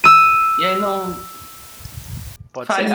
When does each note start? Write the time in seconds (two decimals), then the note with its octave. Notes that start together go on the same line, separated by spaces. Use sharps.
0.04 E6 D#7